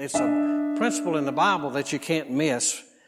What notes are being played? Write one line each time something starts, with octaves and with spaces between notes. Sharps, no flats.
D4 D#5 E5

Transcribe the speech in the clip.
It's a principle in the Bible that you can't miss